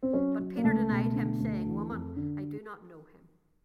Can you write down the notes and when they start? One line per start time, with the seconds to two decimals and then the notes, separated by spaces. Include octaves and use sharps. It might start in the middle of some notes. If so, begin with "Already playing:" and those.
0.03 C4
0.13 F#3 C#4
0.39 F#3
0.57 A#3
0.64 C#2 A3
0.89 B2
1.15 D3
1.40 D2
1.66 E3
1.91 F2
2.16 D3